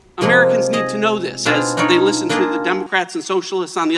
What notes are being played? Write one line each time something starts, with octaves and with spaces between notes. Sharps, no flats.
C3 F3 G#3 A#3
G#4 D#5
B2 C4 D4 F4 G#4
D4 D#4 F4 C#5 D5
A#3 D4 F4 G#4 D#5